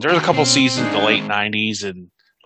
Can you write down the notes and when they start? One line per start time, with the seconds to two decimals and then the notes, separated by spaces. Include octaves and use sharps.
0.09 D#3 D4 F#4
0.33 B2 C4 C#4 C5
0.77 D#3 G#3 C4 D4 D#4 G#4